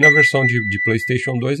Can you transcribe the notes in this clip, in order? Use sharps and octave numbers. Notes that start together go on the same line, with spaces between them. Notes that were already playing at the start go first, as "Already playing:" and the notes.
B6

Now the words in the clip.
na versão de, de PlayStation 2,